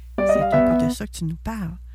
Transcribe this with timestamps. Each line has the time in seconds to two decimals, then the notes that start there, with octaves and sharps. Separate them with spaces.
0.18 G3 D5
0.29 D#5
0.35 G3
0.41 F5
0.52 B3 E5
0.70 B3